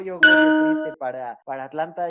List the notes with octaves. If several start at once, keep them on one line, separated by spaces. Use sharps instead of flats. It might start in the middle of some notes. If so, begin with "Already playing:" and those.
D#4 F#6